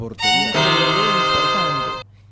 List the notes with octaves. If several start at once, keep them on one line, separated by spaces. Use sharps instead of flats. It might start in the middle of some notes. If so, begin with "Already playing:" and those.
F#5 A#5
C3 D#3 C5